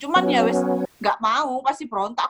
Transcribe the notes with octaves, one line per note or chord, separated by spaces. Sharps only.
F#3 B3 C#4